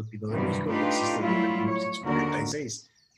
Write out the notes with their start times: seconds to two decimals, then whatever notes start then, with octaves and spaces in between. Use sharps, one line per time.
0.31 G2 C3 D#3 E3 F#3 G3
0.67 A3 D4 D#4 F4 G4 B4
1.21 F#3 G3 A3 E4 F4
1.66 C#5
2.05 D#2 D3 F#4 A#4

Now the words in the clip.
Alpino de México, que existe desde 1946,